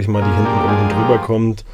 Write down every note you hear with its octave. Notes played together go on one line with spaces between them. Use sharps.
A#4
A#2 F4 G#4
D4 G4 A#4
A#4
G#3 F4 G#4
F3 G4 A#4